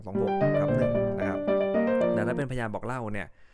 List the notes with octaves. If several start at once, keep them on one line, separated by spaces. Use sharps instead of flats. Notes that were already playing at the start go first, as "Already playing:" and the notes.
G3
G5
D3 D#5
D5
A#1 C5
D5
G3 D5
D4 D5
D5
G3 D5
D5
A#3 D#5
C5
F3 D5